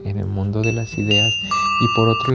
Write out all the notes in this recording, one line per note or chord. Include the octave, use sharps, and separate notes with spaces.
E7
F7
D6
D6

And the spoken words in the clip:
en el mundo de las ideas y por otro